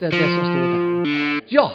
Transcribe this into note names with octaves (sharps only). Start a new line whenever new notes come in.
F3
D3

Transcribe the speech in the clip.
det, det som står där. Ja,